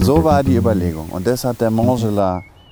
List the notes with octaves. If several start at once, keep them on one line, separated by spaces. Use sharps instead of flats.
F#2
E2
F#2
F#2
G#2
A2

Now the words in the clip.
so war die Überlegung. Und das hat der Mangela